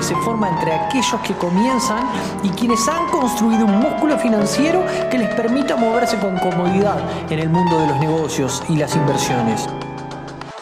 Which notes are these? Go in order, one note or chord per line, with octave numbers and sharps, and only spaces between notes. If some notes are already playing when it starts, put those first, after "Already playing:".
Already playing: F#2 D3 F3 A#3 C#6
C6
A#5
A5
G#5
A5
B5
A#5
C6
C6
B5
F#2 D#3 G3 A#3
C#6
C#6
C6
B5
G#5
G5
E5
F5
E5
D3 F#3 A3 C#5
D5
E5
D#5
E5
D#5
E5
E5
F5
F5
F5
F#5
F2 C3 E3 G5
A#5
A5
G#5
C#3 E3 G3 B3 A5
G#5
G#5
G5
G#5